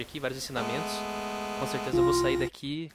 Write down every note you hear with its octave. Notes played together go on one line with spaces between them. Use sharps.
G#3 A3 B3
C2 F4 A#6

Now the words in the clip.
aqui, vários ensinamentos. Com certeza eu vou sair daqui,